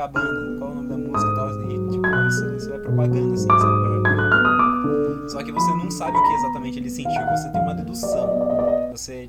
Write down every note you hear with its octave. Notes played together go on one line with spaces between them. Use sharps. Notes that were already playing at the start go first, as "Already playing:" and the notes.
D3 F6
B3
B3
D3
G#2 D#6
G#2
F#3
F#3
G#6
B2 F#6
G#3
G#3
B2
F#3
G#2
D6
G#2 D#6
F#3
D3 G#6
F#6
B3 F6
D#6
B3 D6
D3
D3
A#3
F3 B5
D3
D3 A#5
B5
A#5
B3
B3
B3
D#3 F5
F#5
D#3 F5
F2 F5
A#3
F#3 D5
D#5
D5
B3 D#5
D5
B3 D#5
D5
D#5